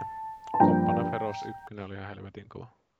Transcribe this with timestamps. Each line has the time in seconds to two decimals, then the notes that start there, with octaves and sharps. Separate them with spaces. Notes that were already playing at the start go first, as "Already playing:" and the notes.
Already playing: A5
0.54 A5
0.60 G2 F3 A#3 G5 A#5